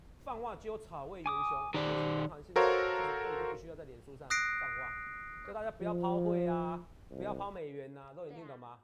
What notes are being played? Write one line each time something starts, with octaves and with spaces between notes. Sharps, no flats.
G#5 D6 D#6
D#3 G4 C5 D5
F#4 A4 A#4 C5 C#5 F5
D#6 F#6 A#6 C7 D7
F3
C2